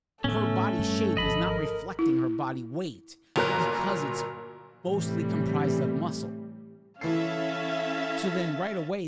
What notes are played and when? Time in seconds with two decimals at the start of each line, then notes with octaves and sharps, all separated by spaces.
0.24 A2 A3 B3 C#4 A4
0.79 G2 G3
1.17 G#1 C#2 F3 D#5 B5
1.47 A#4
1.99 E4
3.36 G1 A#2 F#3 A#4 A#5 F#6
4.87 A2 C3 E3 G3
7.01 E3 C#4 E4 A4 E5 F5 A6 C7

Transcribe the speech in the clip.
Her body shape is not reflecting her body weight because it's mostly comprised of muscle. So then, right away,